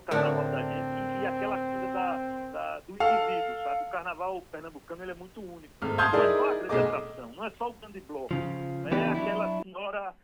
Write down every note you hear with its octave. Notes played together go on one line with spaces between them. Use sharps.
A2 D3 C4 F#4 A#4 D5 A5
A4 F5
G#1 A3 F6
A5 C6 D#6 F6 G6 G#6
D#4 E4 G#4 A#4 D5
B1 A3 G#4 D#5 D6
C#3 F3
E3 B3 D4 D#4 G4 B4
F#3 D4 E4